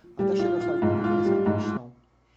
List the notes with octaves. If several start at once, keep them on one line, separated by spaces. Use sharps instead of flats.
G3
F4
F4
G#2
F4
G3
G#2